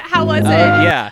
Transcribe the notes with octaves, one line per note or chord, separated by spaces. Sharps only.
G#1
G#2 G#3 D#4
G#1 F5
F5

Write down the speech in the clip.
How was Uh, it? yeah.